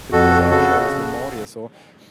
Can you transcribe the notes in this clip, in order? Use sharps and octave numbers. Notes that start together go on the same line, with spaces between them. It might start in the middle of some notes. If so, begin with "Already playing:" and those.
F2 F#4 A4
C#3 F#4 A4